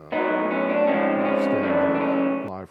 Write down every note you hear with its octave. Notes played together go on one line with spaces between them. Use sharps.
A2 F#3 B3 D#4
C#4
D4
G#2 F3 G#3 C4 C#4
D4
C#4
F#2 C#3 E3 A3 D4
D4
C#4